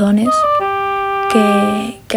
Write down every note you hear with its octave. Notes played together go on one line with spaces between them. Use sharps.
D#5
D5
G4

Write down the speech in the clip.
dones, que, que